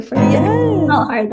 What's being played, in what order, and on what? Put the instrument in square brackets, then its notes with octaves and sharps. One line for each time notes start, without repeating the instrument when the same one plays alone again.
[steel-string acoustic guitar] D2 G#2 D#3 B4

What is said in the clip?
for yes. how hard